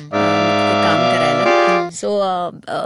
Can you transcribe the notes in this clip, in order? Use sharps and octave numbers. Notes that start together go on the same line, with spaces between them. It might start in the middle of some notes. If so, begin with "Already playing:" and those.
G#2 D5 E5 F5
B2
F4 G4 G#4 D5